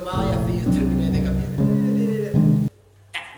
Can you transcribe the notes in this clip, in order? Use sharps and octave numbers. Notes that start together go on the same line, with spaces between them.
F1 A#1 A2
C2 F#3 C4 D4
C2 F#2
C#3 G#3
C3 D#3 G#3 D4